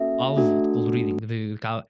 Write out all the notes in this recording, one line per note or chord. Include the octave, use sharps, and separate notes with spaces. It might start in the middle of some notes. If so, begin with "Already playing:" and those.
Already playing: A#3 C#4 F#4 A4 E5
A3 D4 F#4 A4